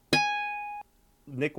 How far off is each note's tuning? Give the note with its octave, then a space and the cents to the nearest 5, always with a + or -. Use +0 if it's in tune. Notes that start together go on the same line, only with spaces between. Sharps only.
G#5 -5